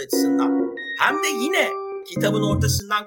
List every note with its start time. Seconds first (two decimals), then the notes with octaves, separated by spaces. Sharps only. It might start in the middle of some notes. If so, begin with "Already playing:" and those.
0.13 C#4 F4 F#4 A#4 B4
0.77 A#6
1.10 G4 D6
2.16 C#3 G3 A#3 D#4 C5
2.52 F2 C3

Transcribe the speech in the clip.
açısından, hem de yine kitabın ortasından